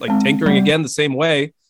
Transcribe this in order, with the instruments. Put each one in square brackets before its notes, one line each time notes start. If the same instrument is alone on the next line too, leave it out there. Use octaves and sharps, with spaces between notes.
[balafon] G#3 C4
[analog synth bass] G3 [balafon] A3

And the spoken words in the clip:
Like tinkering again the same way.